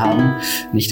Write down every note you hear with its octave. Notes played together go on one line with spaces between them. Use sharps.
D#3
B3
E4